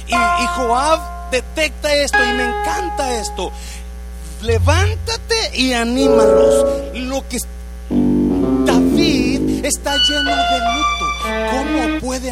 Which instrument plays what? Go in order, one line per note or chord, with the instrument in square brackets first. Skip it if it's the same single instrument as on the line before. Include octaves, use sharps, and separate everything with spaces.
[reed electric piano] F5 C6 F6
[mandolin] G#4
[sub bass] F2
[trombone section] E2 C#4 [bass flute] A4
[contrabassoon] G1
F#2
C3
F2
D2
G#1
G#1
[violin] F#6
F5
D6
A3
D#4